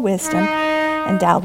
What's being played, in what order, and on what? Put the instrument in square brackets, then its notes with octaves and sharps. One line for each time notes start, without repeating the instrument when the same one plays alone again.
[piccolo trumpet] D#4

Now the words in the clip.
wisdom, endowed